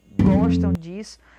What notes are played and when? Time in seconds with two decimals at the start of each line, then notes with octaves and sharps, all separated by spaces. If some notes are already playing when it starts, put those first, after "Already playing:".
0.19 E2
0.26 F2